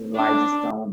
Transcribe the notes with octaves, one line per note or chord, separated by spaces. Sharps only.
D4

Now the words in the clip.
slides estão.